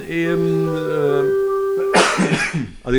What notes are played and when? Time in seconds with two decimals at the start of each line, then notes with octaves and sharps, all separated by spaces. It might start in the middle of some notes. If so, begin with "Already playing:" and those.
0.22 G4
0.65 B4
1.08 G4
1.49 G4
1.92 A4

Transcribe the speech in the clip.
eben, äh, also